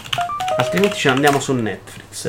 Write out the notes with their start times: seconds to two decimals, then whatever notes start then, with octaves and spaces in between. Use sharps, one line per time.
0.18 F5
0.29 D6
0.40 F#5
0.51 D#5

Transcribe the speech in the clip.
Altrimenti ce ne andiamo su Netflix.